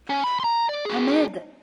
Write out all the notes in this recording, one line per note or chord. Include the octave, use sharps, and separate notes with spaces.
C#4
B5
A#5 C6
D5
F#4 G#4